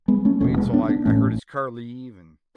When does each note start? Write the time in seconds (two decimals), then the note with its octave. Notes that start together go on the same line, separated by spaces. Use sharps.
0.08 G#3 B3
0.25 A3 C#4
0.40 E1 E2 B2 A3 C#4
0.56 G#3 B3
0.74 B3 D4
0.89 B3 D4
1.05 A1 A2 A3 C#4